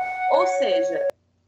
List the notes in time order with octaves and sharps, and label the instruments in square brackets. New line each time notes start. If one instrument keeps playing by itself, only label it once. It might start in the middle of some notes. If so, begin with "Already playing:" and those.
Already playing: [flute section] F#5
C#5
C#5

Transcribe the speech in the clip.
Ou seja,